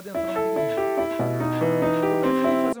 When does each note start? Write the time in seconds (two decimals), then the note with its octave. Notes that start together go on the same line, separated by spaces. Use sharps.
0.14 E4
0.36 A4
0.56 E4
0.77 G4
0.97 E4
1.19 B2
1.40 D#4
1.61 E3
1.82 D#4
2.02 G4
2.23 C4
2.44 E4